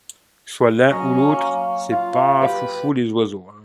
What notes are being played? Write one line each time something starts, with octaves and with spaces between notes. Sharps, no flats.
F#3 C#4 D#5
A#3
F4 F5
G4 B4